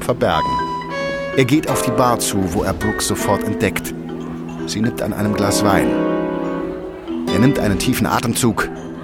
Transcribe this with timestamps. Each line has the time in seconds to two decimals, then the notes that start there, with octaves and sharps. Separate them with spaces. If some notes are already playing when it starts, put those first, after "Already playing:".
0.32 B5
0.91 C#5
1.67 A3 C4 D#4 G4
2.81 F#4
3.19 A3 A#3
5.17 F3 G#3 C#4 D#4 F#4 B4
7.27 G3 B5 D6